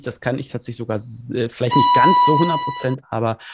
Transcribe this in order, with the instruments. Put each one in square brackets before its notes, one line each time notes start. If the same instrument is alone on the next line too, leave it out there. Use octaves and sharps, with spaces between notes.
[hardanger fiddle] B5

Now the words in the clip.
Das kann ich tatsächlich sogar äh, vielleicht nicht ganz so 100 Prozent, aber